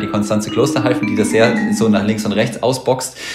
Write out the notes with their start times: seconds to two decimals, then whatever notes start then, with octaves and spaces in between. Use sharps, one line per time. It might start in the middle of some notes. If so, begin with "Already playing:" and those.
Already playing: E4
0.49 D#4
0.76 D4
1.03 B3
1.17 A#3
1.31 A3
1.44 G#3
1.58 G3